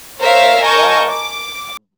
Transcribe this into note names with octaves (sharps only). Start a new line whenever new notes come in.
A#4 C5 C#5 E5 F5
A#4 D#5 G#5 A5 C#6 G6
D6